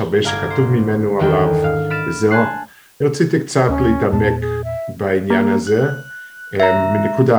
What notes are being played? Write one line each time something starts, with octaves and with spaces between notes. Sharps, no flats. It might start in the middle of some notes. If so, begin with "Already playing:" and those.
G1 F5 A#5 D6 G#6
C5
E2 D#3 D4 A4 A#4 G5
G#2 F5
B5 F6 A6 D7 E7
G#5 A5 F#6 C7
D2 C#4
E2 A#2 B3 A5
G#4
E5
A#3
F#6
E5 A#5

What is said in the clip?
הרבה שכתוב ממנו עליו וזהו, רציתי קצת להתעמק בעניין הזה, מנקודה